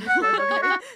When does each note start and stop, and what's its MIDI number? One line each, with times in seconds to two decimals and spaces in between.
0.09 0.17 78
0.22 0.38 69
0.39 0.62 73
0.62 0.75 66